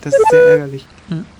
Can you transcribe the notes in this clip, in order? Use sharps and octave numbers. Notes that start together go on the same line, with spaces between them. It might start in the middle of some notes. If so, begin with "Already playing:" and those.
C#5
A4
A5
B4